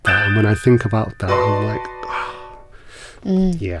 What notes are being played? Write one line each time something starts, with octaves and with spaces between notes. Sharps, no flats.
D#6 F#6 G6 A6 D7 E7
F#4 B4 D5 D#5 A5 C6